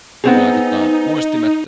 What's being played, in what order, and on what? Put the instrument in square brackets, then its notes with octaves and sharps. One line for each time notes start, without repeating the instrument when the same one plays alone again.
[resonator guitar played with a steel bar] B3 C4 G#4 [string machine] D#4